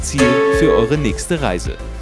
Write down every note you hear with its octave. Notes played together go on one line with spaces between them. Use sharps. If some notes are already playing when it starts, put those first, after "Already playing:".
C#4 A4 C#5